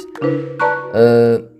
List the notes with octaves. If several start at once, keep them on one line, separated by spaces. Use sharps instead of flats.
C#3 D4 E4 B4 C5
B4 D5 A5 A#5 C#6 F#6
A#4